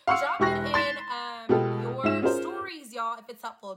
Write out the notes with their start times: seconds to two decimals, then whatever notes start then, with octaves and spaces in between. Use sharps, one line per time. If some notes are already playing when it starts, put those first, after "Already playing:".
0.07 F5 F#5 C6 C#6 E6 C#7
0.40 E1 E4 G4 C#6 F#6 A#6
0.74 C6 A6 B6 E7
1.49 B2 G#3 B3 F4 G4 A4
2.04 G#2 F4 E5 E7
2.22 C#4 F4 G#4 A#4 C5